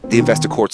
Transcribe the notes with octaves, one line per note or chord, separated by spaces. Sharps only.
C4
B2
D#3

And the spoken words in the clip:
the investor court